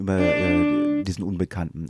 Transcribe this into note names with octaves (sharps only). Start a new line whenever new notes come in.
D4